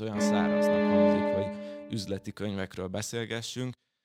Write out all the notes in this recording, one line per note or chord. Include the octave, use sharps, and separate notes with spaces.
G#3 D4